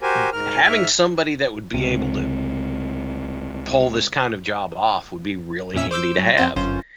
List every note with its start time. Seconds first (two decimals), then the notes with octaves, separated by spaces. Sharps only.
0.02 F#4 G4 A#4 C5 G#5
0.33 G#2 A#4 F6
0.63 G#2 E5 F6
1.74 C#2 C3
5.74 F2 A#2 C#4 E5 E6
5.91 C5 D6 E6 G6
6.19 F#3
6.37 F2 C4 C5
6.56 G1 F#2 C#4 F4 C5